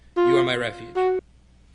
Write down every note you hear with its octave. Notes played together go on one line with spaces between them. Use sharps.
F4
F#4